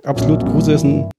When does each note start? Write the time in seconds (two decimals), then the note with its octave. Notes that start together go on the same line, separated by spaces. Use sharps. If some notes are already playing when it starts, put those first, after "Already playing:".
0.12 A#1 A#2 F#3
0.40 A#1 A#2 G3
0.70 G2 E3 A#3 E4